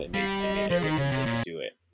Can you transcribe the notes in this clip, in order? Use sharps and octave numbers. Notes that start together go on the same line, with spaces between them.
G3 F5
G5
D#5
D#5
F3 C5
D#3 G#4
D#4
C#3 C#5
C3
A#2